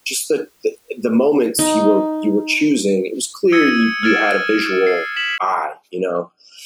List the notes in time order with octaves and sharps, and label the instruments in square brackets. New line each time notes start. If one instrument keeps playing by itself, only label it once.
[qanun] D#4
[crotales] D#6 E6 G#6 C#7 D#7
F6 G#6 A6 D7 E7
C7
B6 E7 F#7